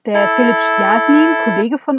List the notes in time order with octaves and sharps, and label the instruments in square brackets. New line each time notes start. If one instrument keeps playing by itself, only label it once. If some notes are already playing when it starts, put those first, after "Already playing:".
[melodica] E4 A4